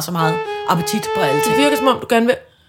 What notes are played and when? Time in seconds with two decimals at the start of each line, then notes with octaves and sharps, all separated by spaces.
0.19 A4
0.48 G#4
0.76 G#4
1.05 A4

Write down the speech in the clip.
så meget appetit på alle Det virker som om, du gerne vil...